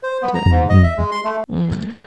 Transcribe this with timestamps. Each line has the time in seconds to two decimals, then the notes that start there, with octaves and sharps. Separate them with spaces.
0.03 C5
0.22 B3
0.35 A#5
0.51 G#2
0.69 D#5
0.83 E5
0.97 G#3
1.11 C6
1.24 A3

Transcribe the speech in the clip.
对，嗯嗯。嗯。